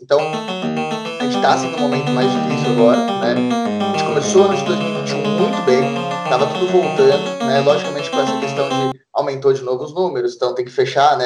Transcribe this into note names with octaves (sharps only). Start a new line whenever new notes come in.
D#3
A3
F#3
D#2
D#3
A3
E3
B3
G3
C3
E3
B3
D3
B3
G3
D#2
D3
B3
B2
A#3
G3
B1
B2
A#3
G#2
G3
D#3
A1
G#2
G3
C#3
G#3
E3
C#2
C#3
G#3
F3
D4
A#3
C#3
F3
D4
D#3
A3
F#3
F#2
D#3
A3
F#3
C#4
A#3
C#3
F#3
C#4
E3
C4
A3
C#3
E3
C4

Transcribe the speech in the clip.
Então, a gente está assim num momento mais difícil agora, né? A gente começou o ano de 2021 muito bem, estava tudo voltando, né? Logicamente com essa questão de aumentou de novo os números, então tem que fechar, né?